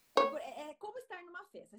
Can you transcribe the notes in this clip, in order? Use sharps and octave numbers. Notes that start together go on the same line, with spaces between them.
C#5